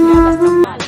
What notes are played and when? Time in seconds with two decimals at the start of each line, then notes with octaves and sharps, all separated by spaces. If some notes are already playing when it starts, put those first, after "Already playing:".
Already playing: E4
0.38 F4